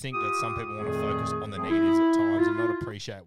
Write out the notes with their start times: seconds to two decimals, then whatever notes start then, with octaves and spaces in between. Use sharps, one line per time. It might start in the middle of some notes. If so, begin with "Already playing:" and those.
0.12 F4 G4 D#6
0.77 F2 A#2 D#3 A3 G#4
1.55 F3 A3 C4 G#4
1.70 E4
2.38 F4